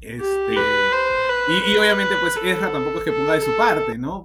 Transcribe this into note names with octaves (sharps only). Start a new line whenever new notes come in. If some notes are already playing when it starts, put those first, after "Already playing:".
G4
B4
C5
B4
B4
A4
A4
A4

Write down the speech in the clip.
Este... Sí. Y, y, obviamente, pues Ezra tampoco es que ponga de su parte, ¿no?